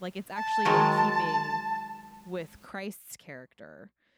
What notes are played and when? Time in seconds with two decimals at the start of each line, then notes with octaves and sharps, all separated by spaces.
0.36 A5
0.65 D#3 F#3 G#3